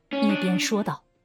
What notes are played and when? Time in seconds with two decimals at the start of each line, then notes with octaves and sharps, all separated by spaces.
0.13 C#4
0.29 D4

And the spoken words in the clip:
一边说道